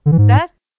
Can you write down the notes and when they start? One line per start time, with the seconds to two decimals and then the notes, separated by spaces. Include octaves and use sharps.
0.06 D3
0.12 E3
0.18 G#2